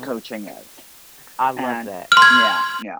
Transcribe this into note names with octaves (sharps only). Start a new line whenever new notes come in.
F6
C6
G#6